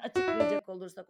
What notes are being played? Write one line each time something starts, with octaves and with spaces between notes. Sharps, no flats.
F#4
E4
D4